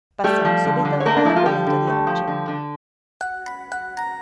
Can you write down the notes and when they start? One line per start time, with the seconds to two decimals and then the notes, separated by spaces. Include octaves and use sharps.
0.24 G3 A3 G4
0.45 F3
0.65 D3
0.85 D3
1.00 C#5
1.05 A3 A#3 A#4
1.17 D4
1.25 F3 E4
1.36 F4
1.45 D3 G3 G4
1.67 D3
1.87 A3
2.07 F3
2.27 D3
2.48 D3